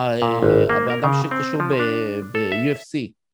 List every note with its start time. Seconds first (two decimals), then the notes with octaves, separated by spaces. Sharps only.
0.22 A#2
0.43 G#1
0.70 A#3
0.90 A#4
1.04 C#3
1.31 C4
1.60 F3
1.79 D4
2.35 A4
2.52 E5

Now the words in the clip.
הבן אדם שקשור ב-UFC,